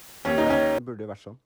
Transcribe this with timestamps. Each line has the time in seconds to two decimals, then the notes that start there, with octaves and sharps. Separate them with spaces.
0.25 D#2 C#4
0.38 D#4
0.50 C#4